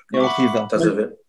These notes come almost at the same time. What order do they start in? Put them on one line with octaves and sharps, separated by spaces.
C#6 E5 D6 F#5 B5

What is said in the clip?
É horrível. Estás a ver?